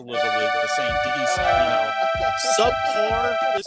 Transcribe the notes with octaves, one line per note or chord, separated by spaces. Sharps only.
D5 F#5
E5 G5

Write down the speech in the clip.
a little bit by saying decent. you know, Uh, subpar is